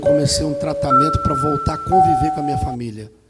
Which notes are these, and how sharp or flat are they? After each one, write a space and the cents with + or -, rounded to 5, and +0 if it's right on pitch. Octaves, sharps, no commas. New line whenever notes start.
C#5 +45
E6 +30
F#5 +35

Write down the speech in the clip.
comecei um tratamento para voltar a conviver com a minha família.